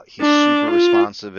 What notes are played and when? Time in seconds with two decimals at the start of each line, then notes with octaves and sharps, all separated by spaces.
0.21 D4
0.71 F4